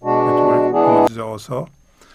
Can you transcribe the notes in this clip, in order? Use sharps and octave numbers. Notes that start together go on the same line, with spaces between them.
B2 G#3 D4 F#4
E3 G#3 B3 D4 G#4